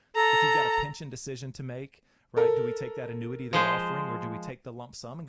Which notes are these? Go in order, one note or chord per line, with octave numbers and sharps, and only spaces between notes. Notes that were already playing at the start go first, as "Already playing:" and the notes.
A4 A#5
A4 A#4
F3 G#3 C5